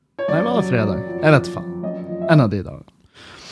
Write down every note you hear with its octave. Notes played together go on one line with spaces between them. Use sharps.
C#5
F#2 D5
F#3
F#2
F2
F3
F2
F#2 D#5
F3
E5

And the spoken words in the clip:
Nei, var det fredag? Jeg vet faen. En av de dagene.